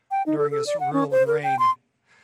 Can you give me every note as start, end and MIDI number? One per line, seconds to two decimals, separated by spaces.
0.11 0.23 79
0.26 0.38 63
0.38 0.47 69
0.51 0.64 69
0.66 0.78 74
0.80 0.90 78
0.93 1.04 61
1.11 1.25 72
1.27 1.37 70
1.43 1.58 79
1.59 1.70 84